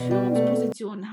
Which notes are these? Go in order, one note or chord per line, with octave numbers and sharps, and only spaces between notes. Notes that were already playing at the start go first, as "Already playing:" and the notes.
Already playing: E2 B2
G3
A3